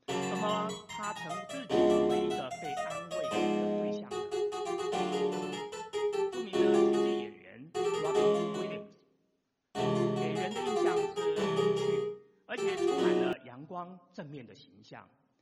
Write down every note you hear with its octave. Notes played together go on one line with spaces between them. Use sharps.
F#2 C#3 F#3 A#3 A5 B5
A5 B5
A5 B5
A#5 C6
B5 C#6
A#5 C6
A5 B5
G#5 A#5
D#5 F5
D5 E5
D2 C#3 F3 G#3 B3
D5 E5
E5 F#5
E5 F#5
F5
F#5
D#5 F5
D5 E5
C#5 D#5
D#5
G#2 F3 G#3 B3 C5 D5
F#4 G#4
F#4 G#4
F#4 G#4
F4 G4
F#4 G#4
D3 F#3 A3 D4 F4 G4
G#4 A#4
A4 B4
A4
G#4 A#4
A4 B4
G#4 A#4
G4 A4
F#4
C#2 C#3 F#3 F#4
F4 G4
F#4 G#4
F#4 G#4
G4 A4
G#4 A#4
G4 A4
A2 E3 G#3 C#4 F#4 G#4
F4
F#4
C#2 C3 E3 A3 F#4
F4
F#4
F#4 G#4
A#4
G4 A4
F#4 G#4
F4 G4
F#4 G#4
G4 A4
G#4 A#4
C2 C3 E3 A3 A4 B4
G#4 A#4
G#4 A#4
G4 A4
F#4
F4 G4
F#4 G#4
A#2 F#3 B3 D#4